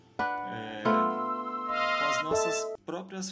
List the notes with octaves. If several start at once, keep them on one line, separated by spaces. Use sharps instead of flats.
D4 B4 F#5
A3 B3 F4 C6 E6
D#5 F5
A4 D#5 E5 A5